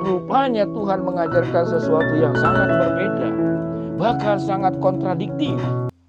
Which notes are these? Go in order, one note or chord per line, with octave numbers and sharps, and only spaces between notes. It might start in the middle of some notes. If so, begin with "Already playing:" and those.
Already playing: E3 C#6
E3
C#4
E4
E3
E3
C#4
E4
E6
B2 F#6
B2
A3
C#4
B2 A6
B2
A3 F#6
E6
C#4 F#6
E3 E5
E3
A3
E4
E3
E3
A3
E4
C#3 F#5
E4
E3
C#4
C#3
E4
E3
C#4
B2
B2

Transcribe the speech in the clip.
rupanya Tuhan mengajarkan sesuatu yang sangat berbeda, bahkan sangat kontradiktif.